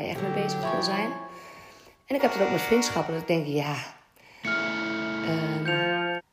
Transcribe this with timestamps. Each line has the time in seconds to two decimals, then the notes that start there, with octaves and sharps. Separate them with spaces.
0.15 D3 F#3 G4
0.63 F3 E4 C#5 G#5
2.20 D4 F#4 A#4
4.45 A3 E4 G#4 F6 C#7
5.65 F3 G6 C#7 F7